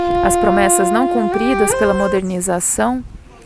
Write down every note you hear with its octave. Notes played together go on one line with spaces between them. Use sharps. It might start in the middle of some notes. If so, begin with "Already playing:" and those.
Already playing: F4
G4
C5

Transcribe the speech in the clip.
as promessas não cumpridas pela modernização,